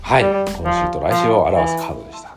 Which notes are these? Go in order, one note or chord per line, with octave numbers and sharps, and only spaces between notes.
G3
F3
F3
E3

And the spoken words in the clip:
はい。今週と来週を表すカードでした。